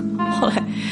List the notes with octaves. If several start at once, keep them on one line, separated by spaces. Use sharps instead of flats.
F4